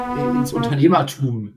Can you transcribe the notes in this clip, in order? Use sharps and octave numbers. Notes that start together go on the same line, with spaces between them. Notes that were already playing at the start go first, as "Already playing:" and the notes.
Already playing: B3
A#3